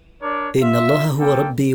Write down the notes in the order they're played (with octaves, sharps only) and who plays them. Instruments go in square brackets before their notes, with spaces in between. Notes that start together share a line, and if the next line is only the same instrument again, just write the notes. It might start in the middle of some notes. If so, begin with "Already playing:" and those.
[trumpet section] D4 A#4 C#5 D5
F4 E5
A#3 C4 A4 G5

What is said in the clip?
ان الله هو ربي